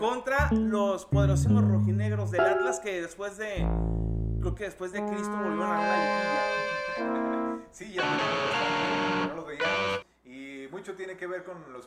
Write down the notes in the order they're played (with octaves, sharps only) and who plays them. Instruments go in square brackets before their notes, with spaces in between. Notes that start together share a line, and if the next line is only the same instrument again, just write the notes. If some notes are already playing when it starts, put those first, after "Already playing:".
[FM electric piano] D2 C#6
A3
D#2 C#3
G#2 G#3
F#4 G4 E5 G#5 F6
[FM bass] A1
[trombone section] G#3
[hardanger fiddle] C5 D5
[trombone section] A#3 C4 E4
[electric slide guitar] D4 F#4
A3 G#4 A4 C#5
F#3 D4 A#4 C#5 F5 A#5
B4 D5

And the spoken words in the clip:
Contra los poderosísimos rojinegros del Atlas que después de... Creo que después de Cristo volvieron a una liguilla. sí, ya teníamos bastante que no lo veíamos y mucho tiene que ver con los